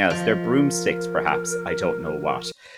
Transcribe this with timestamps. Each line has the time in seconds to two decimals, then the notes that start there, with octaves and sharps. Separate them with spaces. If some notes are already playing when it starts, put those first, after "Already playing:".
0.10 F3 D#5
0.42 A#4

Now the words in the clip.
else. Their broomsticks, perhaps. I don't know what.